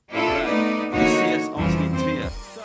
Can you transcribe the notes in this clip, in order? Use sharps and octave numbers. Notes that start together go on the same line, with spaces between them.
D4 E4 F4 A4
A3 B3 D#4 B4 D5
D3 E3 A#3 D#4 F#4 C#5
F2 C#3 E3 F3 G3
G2 C4 C5